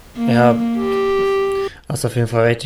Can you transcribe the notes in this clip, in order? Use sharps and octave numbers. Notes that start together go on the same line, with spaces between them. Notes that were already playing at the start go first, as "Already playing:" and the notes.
A#3
G4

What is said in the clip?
Ja, Hast auf jeden Fall recht.